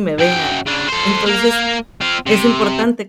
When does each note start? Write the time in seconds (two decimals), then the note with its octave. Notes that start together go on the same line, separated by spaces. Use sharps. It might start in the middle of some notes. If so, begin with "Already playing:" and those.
0.19 F#2 G5
0.67 C#3 D4
0.88 A4 C5
1.25 A#3 A#4
2.01 C4 F4
2.26 C3